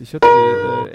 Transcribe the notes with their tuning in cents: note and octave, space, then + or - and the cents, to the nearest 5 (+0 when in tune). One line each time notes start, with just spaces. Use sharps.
A#4 +35